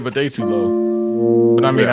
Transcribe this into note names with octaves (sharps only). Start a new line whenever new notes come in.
A3 F4 D5
A#2